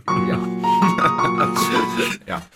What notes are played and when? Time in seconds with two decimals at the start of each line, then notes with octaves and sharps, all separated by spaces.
0.07 A#2 F#3 C#6
0.64 A#5
0.82 C#6
1.01 D#6
1.19 A#2 F#3 C#6
1.38 D#6
1.56 C#6
1.75 B5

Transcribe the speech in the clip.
Ja. ja.